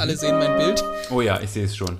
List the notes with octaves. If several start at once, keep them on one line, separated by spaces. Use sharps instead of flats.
G3 C#4 D#5